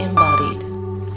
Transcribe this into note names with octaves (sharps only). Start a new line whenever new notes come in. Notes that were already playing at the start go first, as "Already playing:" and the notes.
D6